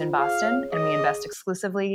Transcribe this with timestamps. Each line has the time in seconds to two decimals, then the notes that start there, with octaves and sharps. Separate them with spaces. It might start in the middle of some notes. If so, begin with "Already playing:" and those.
Already playing: F4 C5
0.18 G#4 F5
0.45 C#5
0.72 G#4 D#5
0.99 G#4